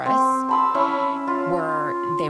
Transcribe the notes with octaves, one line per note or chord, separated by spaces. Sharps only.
C4
A5 B5 E6
C#4 E4
F4